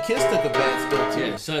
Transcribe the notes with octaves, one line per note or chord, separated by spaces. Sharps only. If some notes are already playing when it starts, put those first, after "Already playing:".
Already playing: E4
C3 E3 G#3
C3 D#3 G3 A#3 D#4
A2 F3 G#3